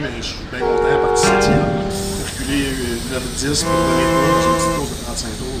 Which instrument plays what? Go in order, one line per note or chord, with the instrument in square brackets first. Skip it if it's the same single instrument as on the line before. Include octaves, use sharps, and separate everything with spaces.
[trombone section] F#4 G#4 A#4
[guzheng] G3 F4
[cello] E3 C5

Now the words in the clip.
Mais je suis bien content, parti septième. Reculé 9-10 pour donner 3 dans une petite course de 35 tours.